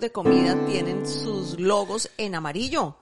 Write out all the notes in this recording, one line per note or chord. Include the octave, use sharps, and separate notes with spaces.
D3 G#3 B3 C4 E4 A4